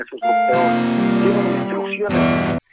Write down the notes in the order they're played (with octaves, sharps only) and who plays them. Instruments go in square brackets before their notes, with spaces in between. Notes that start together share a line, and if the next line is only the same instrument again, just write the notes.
[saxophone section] A3 A#4 F5
[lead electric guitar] C3 F3 [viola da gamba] A#3
[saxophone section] G3
[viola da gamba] E2 [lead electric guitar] G2 B2